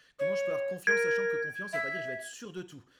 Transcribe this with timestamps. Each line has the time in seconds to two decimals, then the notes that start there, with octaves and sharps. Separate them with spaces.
0.19 C#5
0.87 A#4 G#6
1.73 E5